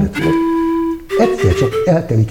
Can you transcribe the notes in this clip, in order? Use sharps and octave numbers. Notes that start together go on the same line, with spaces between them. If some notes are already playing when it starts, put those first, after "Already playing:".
D4
E4
G4
F#4
G4
F#4
G4
A4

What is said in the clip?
előtt volt. Egyszer csak eltelik